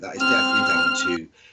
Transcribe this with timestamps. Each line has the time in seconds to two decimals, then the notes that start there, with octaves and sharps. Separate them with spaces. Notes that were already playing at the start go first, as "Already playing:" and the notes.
0.17 C4 F6